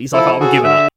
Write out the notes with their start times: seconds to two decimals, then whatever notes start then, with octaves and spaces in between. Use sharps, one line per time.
0.13 F3 E4 A4
0.40 F#4 G#4 A4
0.64 D3 E5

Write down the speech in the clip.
He's like, oh, I'm giving up.